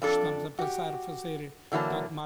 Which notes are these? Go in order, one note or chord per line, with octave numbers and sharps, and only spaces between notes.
F2 D4 A4
F#4 G4
D3 E3 F#3 A#3 A5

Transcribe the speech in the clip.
estamos a pensar fazer, portanto, uma